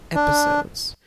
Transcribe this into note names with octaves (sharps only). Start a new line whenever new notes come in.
D4